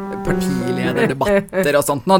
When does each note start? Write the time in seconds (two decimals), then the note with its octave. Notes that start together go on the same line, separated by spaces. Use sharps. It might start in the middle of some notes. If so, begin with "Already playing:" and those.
Already playing: G3
0.27 F#3
0.61 F#3
0.84 E3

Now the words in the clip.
partilederdebatter og sånt nå.